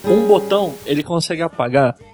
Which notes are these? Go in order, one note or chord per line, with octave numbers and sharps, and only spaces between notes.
G3 C#4 G#4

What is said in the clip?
Um botão, ele consegue apagar